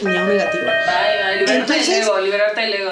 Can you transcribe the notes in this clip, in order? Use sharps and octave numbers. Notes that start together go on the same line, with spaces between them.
D#5 G6 A#6 D#7 G7
D#5
D5
D#5
E5 G6 A#6 D#7 G7
F5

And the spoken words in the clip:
ni a un negativo. Bye, bye. Liberarte Entonces, del ego, liberarte del ego.